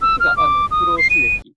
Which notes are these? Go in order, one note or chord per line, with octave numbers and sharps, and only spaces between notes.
E6
F6
D6
D#6
C7
D#7